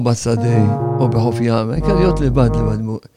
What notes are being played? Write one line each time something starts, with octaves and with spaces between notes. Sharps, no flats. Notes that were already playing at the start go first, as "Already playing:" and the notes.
C#3 A#3
A#2
G1 D#3
D#3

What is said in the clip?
בשדה, או בחוף ים, העיקר להיות לבד, לבד,